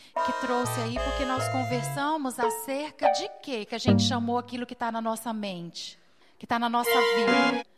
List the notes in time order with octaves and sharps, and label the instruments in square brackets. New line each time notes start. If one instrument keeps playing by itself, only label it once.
[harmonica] D#4 A#4 C5 [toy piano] E5 B5
[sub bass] A#2 [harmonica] G4 A4 D#5
[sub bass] A1 [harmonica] G#4 [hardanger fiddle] C5 D5 [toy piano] E5
[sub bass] A2 [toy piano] A#4 B4 E5 [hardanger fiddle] F5
[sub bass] C#3 [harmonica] E4
[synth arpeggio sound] A4 A#5
D5 D#5 F#5 G5
G#2 G3 A#3
[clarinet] A#4 [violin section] F5 B5 C6
[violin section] A#3 B4 G#5 [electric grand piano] B3 C#4 [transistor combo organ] F5 C6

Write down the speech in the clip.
que trouxe aí, porque nós conversamos acerca de quê? Que a gente chamou aquilo que está na nossa mente, que está na nossa vida.